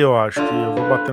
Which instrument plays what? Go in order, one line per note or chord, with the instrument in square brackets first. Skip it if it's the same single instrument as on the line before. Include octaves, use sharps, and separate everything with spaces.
[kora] D3 F4
[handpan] B4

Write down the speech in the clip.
eu acho, que eu vou bater